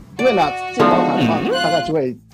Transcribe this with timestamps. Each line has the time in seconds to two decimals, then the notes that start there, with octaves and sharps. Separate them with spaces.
0.19 F#4 D5
0.80 D3 F3 G#3 A3 B3 D#4
1.51 F4 F#6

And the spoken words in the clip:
因为拿健保卡的话，大概就会